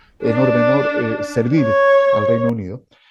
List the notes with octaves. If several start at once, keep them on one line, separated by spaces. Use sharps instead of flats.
D4
C#5